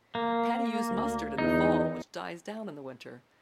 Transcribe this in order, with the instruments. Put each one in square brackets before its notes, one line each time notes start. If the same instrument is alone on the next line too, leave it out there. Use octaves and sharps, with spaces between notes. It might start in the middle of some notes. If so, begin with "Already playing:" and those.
[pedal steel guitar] A#3
[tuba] D2
[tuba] E2 [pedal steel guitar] D#4